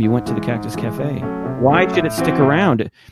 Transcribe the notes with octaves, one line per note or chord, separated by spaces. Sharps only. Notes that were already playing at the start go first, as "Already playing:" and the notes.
G#2
E3 G#3
G#2
E3 G#3
C3
F#3 A3 C#4
C3
F#3 A3 C#4
A2
E3 C4 F#4
A2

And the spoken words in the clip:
you went to the Cactus Cafe? Like, why should it stick around?